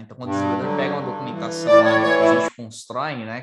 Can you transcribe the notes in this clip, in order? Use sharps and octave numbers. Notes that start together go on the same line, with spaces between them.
G2
D3 F#3
G2
E3
A2 D5
C#5
E3 C#5
E4